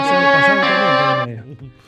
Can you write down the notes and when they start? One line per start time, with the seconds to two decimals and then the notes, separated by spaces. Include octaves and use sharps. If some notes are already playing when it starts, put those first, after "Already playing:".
Already playing: C#4
0.10 C#5
0.62 C4 D5